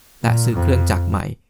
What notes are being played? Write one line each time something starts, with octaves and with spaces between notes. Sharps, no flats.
A#2
F2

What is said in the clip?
และซื้อเครื่องจักรใหม่